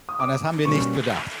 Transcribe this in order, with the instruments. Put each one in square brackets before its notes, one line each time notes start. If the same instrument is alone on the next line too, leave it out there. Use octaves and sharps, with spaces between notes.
[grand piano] D#6
D6
B2 G3 A#3 C#4 C#6